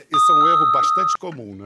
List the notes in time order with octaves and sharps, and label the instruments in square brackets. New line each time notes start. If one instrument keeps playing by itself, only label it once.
[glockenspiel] D#6
E6